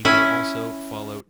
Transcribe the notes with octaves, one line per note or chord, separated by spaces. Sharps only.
C#4 E4